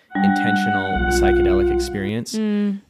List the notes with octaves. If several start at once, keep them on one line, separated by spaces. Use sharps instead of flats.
G3 D4 F#5
B1 F4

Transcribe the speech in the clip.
intentional psychedelic experience, mm.